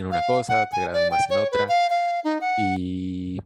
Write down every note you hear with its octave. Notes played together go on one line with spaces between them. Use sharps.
F5
F#5
G#5
D5
G5
C#5
B4
F5
F5
D#4
F#5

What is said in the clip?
en una cosa, te agradan más en otra. Y